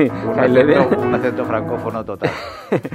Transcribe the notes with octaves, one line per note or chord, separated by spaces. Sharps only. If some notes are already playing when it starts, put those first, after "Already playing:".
A1
A2 A3
E3 G#3
A3
A1 B3
E3 D#4
G#1 F#4
G#4
G#2 F#4
G#2 B3
G#2
G#1
E3
G#1